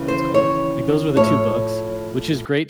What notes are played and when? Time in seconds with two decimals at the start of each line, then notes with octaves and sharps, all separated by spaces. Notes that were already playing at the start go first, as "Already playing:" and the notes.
Already playing: D#2 C#3 E3
0.08 C5
0.34 C#5
1.16 A2 F3 C#5